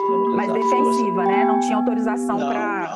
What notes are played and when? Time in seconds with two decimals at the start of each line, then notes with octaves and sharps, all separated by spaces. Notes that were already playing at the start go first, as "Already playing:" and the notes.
Already playing: G4 B5
0.08 A#3
0.27 A#3
0.44 G4
0.62 G4 B5
0.80 A#3
0.97 A#3
1.15 G4
1.26 G5
1.33 B3 G#5
1.51 B3
1.69 B3
1.86 B3
2.04 G4
2.23 B3
2.40 G4
2.58 E4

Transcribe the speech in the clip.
Mas defensiva, né? Não tinha autorização para.